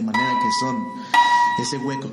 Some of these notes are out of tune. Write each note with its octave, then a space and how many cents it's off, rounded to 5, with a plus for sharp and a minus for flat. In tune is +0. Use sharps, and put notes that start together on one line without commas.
B5 -10
B5 -45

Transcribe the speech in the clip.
manera que son, ese hueco